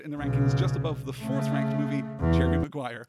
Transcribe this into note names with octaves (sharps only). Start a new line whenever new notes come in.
B1 C#3
C#3 A3
E2